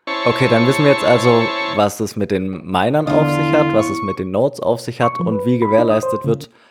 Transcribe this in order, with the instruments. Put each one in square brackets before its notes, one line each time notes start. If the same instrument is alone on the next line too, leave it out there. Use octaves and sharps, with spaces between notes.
[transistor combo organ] C#4 E4 C5 C#5 A5 C#6
[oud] E2 D#5 [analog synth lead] D3 [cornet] F4
[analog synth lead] C#6
[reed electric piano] C#6
F3
B4
B5
D#4
D#6
C5
C#3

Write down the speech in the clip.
Okay, dann wissen wir jetzt also, was es mit den Minern auf sich hat, was es mit den Nodes auf sich hat und wie gewährleistet wird,